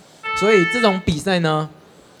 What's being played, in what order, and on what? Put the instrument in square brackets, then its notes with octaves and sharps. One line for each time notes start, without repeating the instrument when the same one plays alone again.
[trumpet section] A4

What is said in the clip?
所以这种比赛呢，